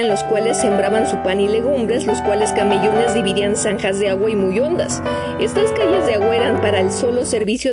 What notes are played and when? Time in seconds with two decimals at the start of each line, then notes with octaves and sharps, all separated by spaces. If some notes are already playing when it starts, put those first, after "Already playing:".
0.03 F#5
0.09 D3 E5 G5
0.26 G3
0.39 G3 E5
0.50 F#5
0.59 E2 E5 G5
0.71 D5 F#5
0.75 G3
0.84 D5 F#5
0.93 E2 E5 G5
1.09 E2
1.26 G3
1.42 E2
1.59 B2
1.75 G3
1.91 B2
2.08 E2 F#5 A5
2.24 E2 E5 G5
2.41 G3 F#5 A5
2.57 E2 E5 G5
2.70 D3 F#5 A5
2.82 E5 G5
2.91 D3 D5 F#5
3.07 E2 D5 F#5
3.24 B2
3.41 E2
3.57 E2
3.74 E2
3.90 E2
4.06 B2
4.23 E2
4.39 B2
4.56 B2
4.72 F#1
4.90 F#1
5.06 E2 B4 D5
5.22 E2
5.39 E2
5.55 B2 A4 C#5
5.72 E2
5.80 C#5 E5
5.89 E2 D5 F#5
6.05 G1
6.21 F#3 E5 G5
6.38 G2 G4 B4
6.54 G1 F#4 A4
6.71 G2
6.88 G1
7.05 E2
7.21 F#3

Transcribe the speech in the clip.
en los cuales sembraban su pan y legumbres, los cuales camellones dividían zanjas de agua y muy hondas. Estas calles de agua eran para el solo servicio